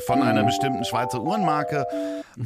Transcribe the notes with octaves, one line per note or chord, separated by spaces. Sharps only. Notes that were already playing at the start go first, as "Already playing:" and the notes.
Already playing: B4
F5 G5
D4
E5 F#5
G4
F5 G5
G4 F5 G5
D5
G5 A5
B4
B4 F#5 G#5
F#5
B4 F5 G5
D#5 F5
B4
D#5 F5
D4 E5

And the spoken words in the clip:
von einer hm. bestimmten Schweizer Uhrenmarke mhm.